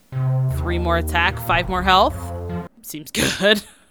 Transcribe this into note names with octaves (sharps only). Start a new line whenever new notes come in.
C3
D#2
A#2
F#1
C#2
F2
F3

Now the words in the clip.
three more attack, five more health. Seems good.